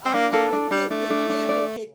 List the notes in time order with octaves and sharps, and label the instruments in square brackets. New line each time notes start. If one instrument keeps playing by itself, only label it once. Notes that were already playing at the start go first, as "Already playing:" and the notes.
[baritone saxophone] C4
[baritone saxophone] A#3 [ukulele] D4
[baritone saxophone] A#3 [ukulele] A4
[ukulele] D4
[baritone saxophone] G3 [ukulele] D4
[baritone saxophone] A3 [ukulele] D4
[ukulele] D4
D4
D5